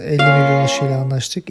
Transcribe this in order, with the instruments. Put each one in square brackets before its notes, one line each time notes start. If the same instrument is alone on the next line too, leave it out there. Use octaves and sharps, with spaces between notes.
[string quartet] A#3 C#4 F4 [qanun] F5